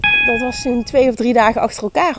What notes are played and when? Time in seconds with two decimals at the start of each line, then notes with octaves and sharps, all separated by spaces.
0.04 G#5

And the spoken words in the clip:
dat was toen twee of drie dagen achter elkaar.